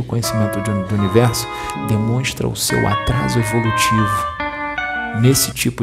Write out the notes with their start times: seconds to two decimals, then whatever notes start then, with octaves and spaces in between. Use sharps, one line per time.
0.24 E4 C#5 D5 E5
0.98 D#4 F4 G#4 B4 D#6
1.75 D3 G#3 C#4
2.70 D#4
2.91 C#5
3.12 D4
3.40 D#4
3.65 C5
3.98 D5
4.40 D4
4.53 D4
4.78 F#5
4.96 A#3
5.24 E5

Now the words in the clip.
o conhecimento do universo, demonstra o seu atraso evolutivo nesse tipo